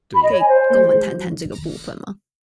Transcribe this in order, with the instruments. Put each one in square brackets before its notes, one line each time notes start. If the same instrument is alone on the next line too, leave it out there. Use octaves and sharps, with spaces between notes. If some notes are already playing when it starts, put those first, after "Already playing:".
[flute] B5
D#5
C#5
G#5
C5